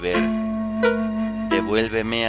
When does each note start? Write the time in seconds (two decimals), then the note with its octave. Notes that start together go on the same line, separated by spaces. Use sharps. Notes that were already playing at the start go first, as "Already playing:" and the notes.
0.14 A3 F4
0.83 A#4 B4
1.51 E4